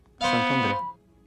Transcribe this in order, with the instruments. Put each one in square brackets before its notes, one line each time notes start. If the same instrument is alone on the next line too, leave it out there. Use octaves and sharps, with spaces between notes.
[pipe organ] B3 [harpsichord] C5 F5 [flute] B5